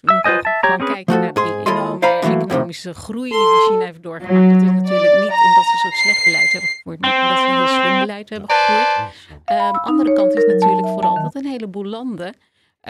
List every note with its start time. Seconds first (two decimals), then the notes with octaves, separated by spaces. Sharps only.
0.09 E5 E6
0.24 F4 B4 C5 D#5 G#5
0.45 E5 A5
0.63 G4 C#5 A#5
0.80 C4 C#4 G#4 B4
1.08 F3 A3 F#4 A4
1.36 G#2 G#4 C6
1.66 D#2 E4 F4 A4 D#5 C6
2.02 C5 D5 F5 G#5 A#5 B5
2.22 D3 E3 F#3 A3 A#3
2.50 F2 A2 C3 D#3
3.31 A4 C6
4.24 F#3
4.88 D5
5.33 A#5
5.95 C7
7.04 C4
8.50 B4 C5 D5 G#5 A5
9.48 F5
9.60 B5
9.75 E6
9.88 D#4
10.07 C#5
10.20 C#5
10.37 A#4
10.50 F#3
10.62 A5
10.84 E5
11.03 A5
11.16 D#3